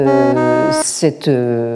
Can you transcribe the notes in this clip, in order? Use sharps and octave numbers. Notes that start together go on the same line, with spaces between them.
C#4
D#4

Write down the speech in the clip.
cet